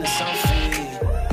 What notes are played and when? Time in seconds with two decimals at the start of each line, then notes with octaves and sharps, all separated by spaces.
0.05 B2 F4 G#5
0.26 G3 F#4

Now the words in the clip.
the selfie?